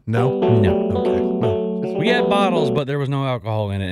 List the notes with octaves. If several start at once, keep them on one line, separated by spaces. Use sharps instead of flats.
G3 B3
F#3 A3
G3
B3
F#3 A3
F#3 A3
F#3
G3
A3
G3 B3
F#3 A3